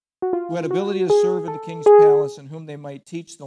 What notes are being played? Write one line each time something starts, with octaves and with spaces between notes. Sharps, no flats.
F#4
F4
F#4
G#4
A4
G#4